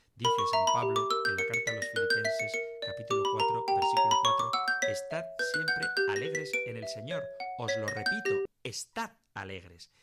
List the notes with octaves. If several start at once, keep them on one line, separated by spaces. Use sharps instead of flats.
A#4 B5
C#6
E5 A#5
B5
G4
D6
A#4 E6
G6
A#4 C#7
C#7
D5 B6
A#6
A#4 F#6
G6
E5 B6
C#7
A#4 C#7
D5
G4 D6
B5
A#4 A#5
G4 G5
A#5
C#5 A#5
B5
C#5 C#6
D6
F#5 E6
G6
C#5 B6
E5
B4 G6
F#6
F#5 G6
F#6
G4 G6
A#6
B4
B6
B4 D7
E5
C#5
F#5
C#5 B6
A#6
F#5
G6
G4 A#6